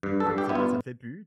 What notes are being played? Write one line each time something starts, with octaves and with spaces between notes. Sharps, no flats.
G2
A4
G2
G4
B3 E4
F4